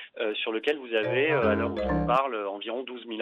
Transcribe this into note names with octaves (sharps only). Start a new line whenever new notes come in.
B2 C5 D5
C#3
F#2 G#3 G4 A4
C2 C5 D#5
E3 D4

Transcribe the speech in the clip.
euh, sur lequel vous avez, euh, à l'heure où je vous parle, environ 12 000